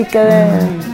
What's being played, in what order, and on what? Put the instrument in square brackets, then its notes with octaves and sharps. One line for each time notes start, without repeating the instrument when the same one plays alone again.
[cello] F3